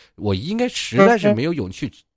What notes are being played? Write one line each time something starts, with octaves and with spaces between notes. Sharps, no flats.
G3
G#3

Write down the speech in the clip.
我应该实在是没有勇气，